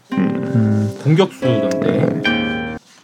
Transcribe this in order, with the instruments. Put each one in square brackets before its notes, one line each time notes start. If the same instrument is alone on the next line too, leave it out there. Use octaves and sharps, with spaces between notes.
[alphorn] G3 [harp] C4
[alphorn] G#2 [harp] C#4 E4 [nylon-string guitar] C5 E5
[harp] D#2 A#2 G6 [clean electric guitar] G5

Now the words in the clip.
음, 음. 공격수던데. 네.